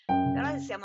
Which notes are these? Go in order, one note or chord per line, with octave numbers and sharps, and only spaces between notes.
F#2 G5
C#3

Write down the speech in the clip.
però siamo